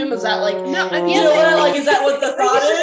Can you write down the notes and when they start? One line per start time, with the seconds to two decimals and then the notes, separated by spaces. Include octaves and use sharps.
0.12 F#3
0.91 F3
1.30 F3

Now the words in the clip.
him? Is that like no, I think you know what? Like is that what the Like, thought is?